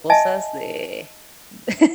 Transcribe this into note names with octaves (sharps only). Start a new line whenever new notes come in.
D#5 E5 G#5 A5